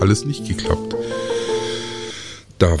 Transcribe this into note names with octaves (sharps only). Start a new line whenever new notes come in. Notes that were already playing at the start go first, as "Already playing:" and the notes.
Already playing: A#2 G4
A2
A4
A#2 A#4
C5
A#4
A#2 A4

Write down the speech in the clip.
alles nicht geklappt. Da